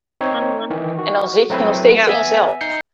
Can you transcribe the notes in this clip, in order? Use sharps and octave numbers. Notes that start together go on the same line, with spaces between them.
C4 D#4 C#5
D#3 E3
F#4
F#3 A3 C4 E4 B4
B3 E5 G#5
D#4 G6 C7 C#7